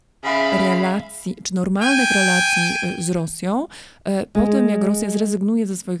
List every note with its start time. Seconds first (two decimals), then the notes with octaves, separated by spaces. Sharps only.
0.24 C#3 E5 F5 B5
1.82 G5 G#5
4.35 G#3